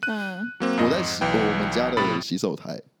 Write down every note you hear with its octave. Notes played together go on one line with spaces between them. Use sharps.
F#6 D#7
F#3 A#3 C4
F2 G#2 D#5
B1 E3 G5
A2 C3 B5 A6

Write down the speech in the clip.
嗯，我在洗我们家的洗手台，